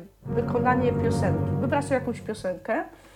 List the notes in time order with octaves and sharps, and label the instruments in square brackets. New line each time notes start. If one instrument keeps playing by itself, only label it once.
[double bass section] G1 F2 C#3 F#3 A#3